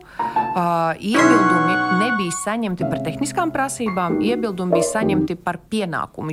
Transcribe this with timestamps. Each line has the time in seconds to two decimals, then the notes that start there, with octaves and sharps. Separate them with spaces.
0.19 A#5
0.36 A5
1.15 B1 C#4 E4 E5 F#5 C6 C#6
2.79 C3 G#3 C#4 E5 F5
3.86 C#6 C7
4.09 G3 A3 D4 D#4 F#4 G4
4.27 F#4
4.70 C#5 D5 C6
5.01 F2 D#3 G4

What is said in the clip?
Uh, iebildumi nebija saņemti par tehniskām prasībām, iebildumi bija saņemti par pienākumu.